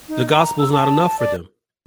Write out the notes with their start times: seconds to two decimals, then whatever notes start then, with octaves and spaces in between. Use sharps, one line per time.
0.09 D#4
0.31 A#5
0.59 E6
0.72 A5
1.19 D5